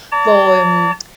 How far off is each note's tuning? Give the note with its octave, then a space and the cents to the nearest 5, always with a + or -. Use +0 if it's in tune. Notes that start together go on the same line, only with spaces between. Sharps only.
D5 -40 A5 +40